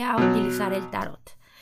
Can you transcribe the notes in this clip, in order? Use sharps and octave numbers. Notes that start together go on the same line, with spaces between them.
B2 F#3